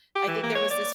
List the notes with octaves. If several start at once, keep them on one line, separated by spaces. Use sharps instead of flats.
G4
E3
A#3
C#5
D5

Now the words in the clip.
I think there was this